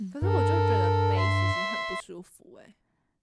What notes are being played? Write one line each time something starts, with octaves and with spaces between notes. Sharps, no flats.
G2 A4 A#4
E5 C6